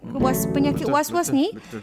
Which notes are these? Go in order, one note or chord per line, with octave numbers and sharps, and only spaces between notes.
A1 D2 F#3 A3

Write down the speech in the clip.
was, Penyakit Betul, was-was betul, ni betul.